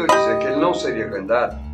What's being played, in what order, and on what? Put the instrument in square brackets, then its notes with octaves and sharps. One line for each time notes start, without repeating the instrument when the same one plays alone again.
[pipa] G4 B5 [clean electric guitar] D#5